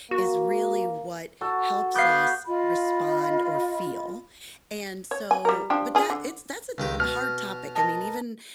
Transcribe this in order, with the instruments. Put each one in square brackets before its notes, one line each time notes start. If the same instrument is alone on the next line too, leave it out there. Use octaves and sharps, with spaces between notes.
[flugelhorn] A#3 [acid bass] F#4
[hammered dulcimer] F#4 A4
[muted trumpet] B3 [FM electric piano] F5 D6 [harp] G6 C7
[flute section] F4 D#5 B5
[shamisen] C#5
G#5
G3 A#4
F3 D4 G4
F4 G#4
D3
[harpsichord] C#2 D#3 G4
[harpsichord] B2 [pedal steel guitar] F6
[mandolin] A#4 D#5 A5